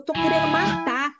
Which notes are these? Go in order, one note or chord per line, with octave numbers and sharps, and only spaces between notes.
D2 F#3 E4 G#5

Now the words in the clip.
tô querendo matar